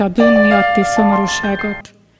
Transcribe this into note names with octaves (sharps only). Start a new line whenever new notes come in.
D5
D5
F5
F5
A5
C6
A6
G6
C7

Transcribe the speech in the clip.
a bűn miatti szomorúságot,